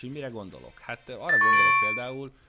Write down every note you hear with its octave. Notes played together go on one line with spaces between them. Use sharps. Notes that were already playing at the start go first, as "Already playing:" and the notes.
A6
C#6
D7